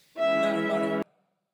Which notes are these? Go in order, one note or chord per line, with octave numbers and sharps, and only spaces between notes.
E3 G#3 C#4 E5
E5